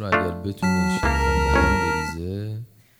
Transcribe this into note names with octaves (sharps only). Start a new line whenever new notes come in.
A3 D4 F4
F#3 A5 F6 B6
C#2 E3 A#3 A#4
G1 C#4